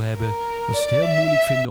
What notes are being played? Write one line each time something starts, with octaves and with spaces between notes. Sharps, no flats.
A#4
D5
E5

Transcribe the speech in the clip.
hebben. Dat ze het heel moeilijk vinden